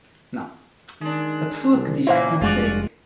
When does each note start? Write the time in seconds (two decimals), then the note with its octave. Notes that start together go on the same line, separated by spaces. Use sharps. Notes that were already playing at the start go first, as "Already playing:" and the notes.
1.01 D#3 G#3 D4
1.72 C2
2.07 A#2 C#3 E3 A#3 E4 C5 F5
2.41 F1 G2 G#3 F4 F#4 D5